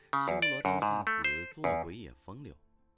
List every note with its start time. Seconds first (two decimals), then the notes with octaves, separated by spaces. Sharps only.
0.13 C#3
0.28 E2
0.42 D5
0.65 F#2
0.82 G#2
1.07 A3
1.24 C5
1.64 E2